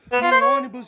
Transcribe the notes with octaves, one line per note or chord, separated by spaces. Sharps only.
B3
F4
C5
C#5